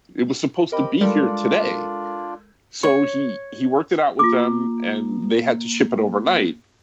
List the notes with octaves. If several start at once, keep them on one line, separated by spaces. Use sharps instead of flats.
C4 G4 A#4 D#5 B5
G3 G#3 D4 F4 A4 A#4 D5
C#5
A#3 F4 D6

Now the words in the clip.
It was supposed to be here today." So he he worked it out with them, and they had to ship it overnight.